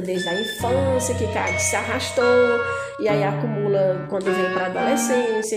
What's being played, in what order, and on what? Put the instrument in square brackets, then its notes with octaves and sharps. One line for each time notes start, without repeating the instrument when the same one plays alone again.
[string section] A6
[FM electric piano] F#2 B2 A#5 [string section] D#4 F#4
[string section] D#5 E5
[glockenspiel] C#7
[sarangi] C#5 [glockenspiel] F6
[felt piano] D3
[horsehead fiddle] F#4 C#5
A#3 G5
A5